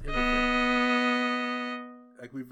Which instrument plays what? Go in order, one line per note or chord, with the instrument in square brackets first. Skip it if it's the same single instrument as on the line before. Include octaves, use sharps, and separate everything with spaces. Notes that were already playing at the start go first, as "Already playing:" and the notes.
[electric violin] B3 D#5